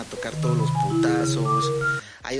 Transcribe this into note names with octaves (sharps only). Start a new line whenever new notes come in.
B4
D#3
C3
B5
G#5
E4
G#4
C#3
D6
A#4
F6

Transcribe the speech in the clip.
a tocar todos los putazos. Hay